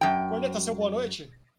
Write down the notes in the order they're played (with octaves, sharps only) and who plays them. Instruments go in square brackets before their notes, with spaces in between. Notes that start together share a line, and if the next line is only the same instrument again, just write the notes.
[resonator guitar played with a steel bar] F#2 G5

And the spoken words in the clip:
Corneta, seu boa noite.